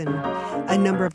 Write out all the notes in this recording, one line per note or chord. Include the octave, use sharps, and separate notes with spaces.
C#2 G2 C#3 C#5 G6
C#2 F#3 D#5 A#5 D6 G6
C#3 A#3 D4
A#2 F4 C5 F5 C#6
B1 F#2 B2 B3 G#6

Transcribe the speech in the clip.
and a number of